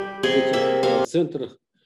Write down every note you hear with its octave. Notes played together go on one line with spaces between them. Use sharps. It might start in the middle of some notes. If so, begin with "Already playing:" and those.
Already playing: G3 G4
C3 G#4
A#3 E5
C3 F5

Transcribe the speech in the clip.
в этих э, центрах–